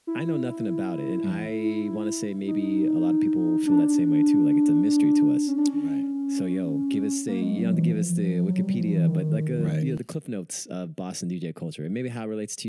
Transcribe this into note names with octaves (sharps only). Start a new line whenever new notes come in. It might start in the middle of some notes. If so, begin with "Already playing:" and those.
E4
D#4
D4
C#4
D4
C#4
A#3
G#3
F#3
E3
F3
F#3
G3
F3
E3
D#3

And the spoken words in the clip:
I know nothing about it, and I want to say maybe a lot of people feel that same way too. Like it's a mystery to us. right. So yo, give us a you don't have to give us the Wikipedia, but like a, Right. you know, the cliff notes of Boston DJ culture, and maybe how it relates to